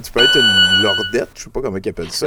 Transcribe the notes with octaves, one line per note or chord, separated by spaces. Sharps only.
F#6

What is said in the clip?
Tu peux être une lordette, je sais pas comment ils appellent ça.